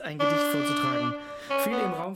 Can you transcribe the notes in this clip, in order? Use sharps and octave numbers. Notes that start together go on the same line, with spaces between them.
D4
C#4
B3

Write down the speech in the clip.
ein Gedicht vorzutragen. Viele im Raum